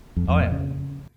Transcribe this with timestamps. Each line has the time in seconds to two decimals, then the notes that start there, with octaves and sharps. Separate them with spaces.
0.16 F2
0.28 F2
0.40 A#2
0.52 C#3